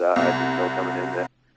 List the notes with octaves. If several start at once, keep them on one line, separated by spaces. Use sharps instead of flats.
C2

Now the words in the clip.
I, I just know coming in that